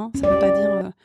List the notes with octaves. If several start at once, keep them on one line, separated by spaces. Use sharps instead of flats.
C#4
D5
G4